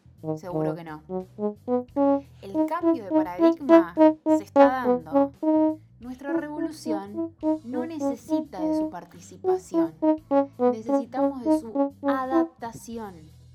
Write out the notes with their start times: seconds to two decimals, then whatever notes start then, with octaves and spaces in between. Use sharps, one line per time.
0.24 D#3
0.53 D#3
1.10 F#3
1.39 G#3
1.68 B3
1.97 C#4
2.55 D#4
2.83 E4
3.11 D#4
3.40 E4
3.69 E4
3.98 D#4
4.26 D#4
4.56 C#4
4.85 B3
5.13 C#4
5.43 D#4
6.28 E4
6.57 E4
6.86 D#4
7.15 E4
7.43 D#4
7.73 B3
8.01 C#4
8.30 D#4
8.59 D#4
9.45 F#4
9.74 E4
10.03 D#4
10.31 C#4
10.60 B3
10.89 C#4
11.18 C#4
11.46 D#4
11.75 C#4
12.04 C#4
12.32 E4